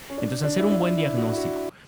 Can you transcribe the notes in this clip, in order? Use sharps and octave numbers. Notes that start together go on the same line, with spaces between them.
C#4
D4
D4
E4
D4
E4
F#4
E4
F#4